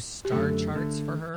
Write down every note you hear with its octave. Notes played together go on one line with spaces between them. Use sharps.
G4
F#2 D3 A3 A4
D3 A3